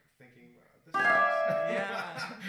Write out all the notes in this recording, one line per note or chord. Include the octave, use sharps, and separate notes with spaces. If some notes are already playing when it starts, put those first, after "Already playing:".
G4
G#5
F5
E5
D5